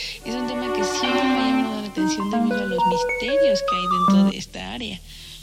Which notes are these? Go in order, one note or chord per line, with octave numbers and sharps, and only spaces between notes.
D4 F#4
C4 G5
D#4
C6
A#3
B4
A#5
B4
C#7
C#5
D#6
D6
G3